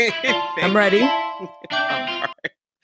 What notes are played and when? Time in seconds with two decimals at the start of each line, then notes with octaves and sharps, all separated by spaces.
0.10 E4
0.28 F4 D5 A5 C6 F6
0.64 F4
0.82 E4
1.01 D5 F5 A5 C6
1.72 D4 E5 G5 D6 G6
1.90 C4
2.08 F4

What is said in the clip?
i'm ready I'm all right.